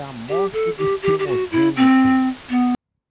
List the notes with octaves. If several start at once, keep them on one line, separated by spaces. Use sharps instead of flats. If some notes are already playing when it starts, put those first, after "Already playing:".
G4
A4
G4
G4
G4
F#4
E4
C4
B3